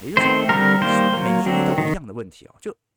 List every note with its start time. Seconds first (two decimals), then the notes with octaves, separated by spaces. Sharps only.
0.17 D#3 A3 C4 C5
0.49 D3 G3 C4 A#4
0.81 D#3 G3 A#3 C5
1.13 F#3 A#3
1.46 D3 F#3 C4
1.78 D#3